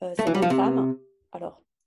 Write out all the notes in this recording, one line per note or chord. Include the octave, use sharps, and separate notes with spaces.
A3
E3
G3
F3
C3